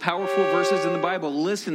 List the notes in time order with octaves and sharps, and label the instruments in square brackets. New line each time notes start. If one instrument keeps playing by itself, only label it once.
[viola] G4 C#5